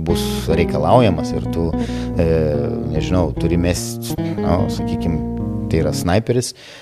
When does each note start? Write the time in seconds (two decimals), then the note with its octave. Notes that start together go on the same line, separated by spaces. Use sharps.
0.09 B1 G#3
0.50 B2 G3
0.91 A#2 E3
1.09 A#3
1.18 B3
1.31 A#1
1.45 B3
1.73 A#1 B3
1.81 A#3
1.89 B3
2.13 A#2
2.54 A#2
2.95 A#1 D#3
3.36 A#1 E3
3.77 A#2
4.10 D#3
4.18 G#2 E3
4.38 G#3
4.58 A#1 A#3
4.79 A#3
4.99 A#1
5.40 G#2
5.81 C#3